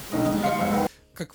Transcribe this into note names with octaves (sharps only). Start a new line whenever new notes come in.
B1 D3 D#3 D#5
G#3
F5 C6 C#7
F#1 C#2 C5 E6
A#3 D#4 B4 F#5 G5